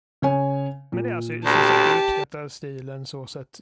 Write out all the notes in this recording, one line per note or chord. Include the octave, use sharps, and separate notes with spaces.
C#3 C#5 G#5
A#2
D2 G4 A5